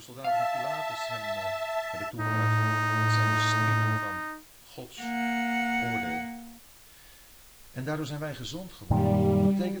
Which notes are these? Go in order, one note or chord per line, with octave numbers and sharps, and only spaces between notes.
E5 F5 A5
A2 D#4
A#3 F#5
F#2 A#2 D#3 G3